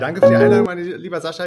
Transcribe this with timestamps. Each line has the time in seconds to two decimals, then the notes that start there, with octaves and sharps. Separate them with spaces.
0.23 A#2 C#5
0.40 G#4
0.49 A#3